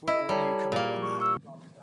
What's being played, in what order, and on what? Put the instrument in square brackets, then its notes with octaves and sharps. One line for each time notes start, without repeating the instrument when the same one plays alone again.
[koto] E4 [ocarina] D#5 [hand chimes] E5
[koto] G3 [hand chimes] A4 A5 A#5 [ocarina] C#5
[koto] A#2 A#3 [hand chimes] G#4
[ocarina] C#6
[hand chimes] C#6 F6 [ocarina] E6